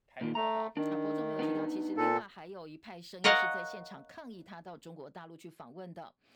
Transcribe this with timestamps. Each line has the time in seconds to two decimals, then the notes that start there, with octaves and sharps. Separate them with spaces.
0.21 A#2 D#3 F4
0.35 A3 A#5
0.77 D#3 D4
1.39 B3 D4 D#4
1.97 A#2 A4
3.24 A#4 C#5 D#5 F5 F#5